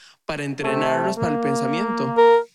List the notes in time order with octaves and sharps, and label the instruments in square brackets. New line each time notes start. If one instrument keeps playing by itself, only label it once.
[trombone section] C3 A3
A#3
[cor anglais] A#4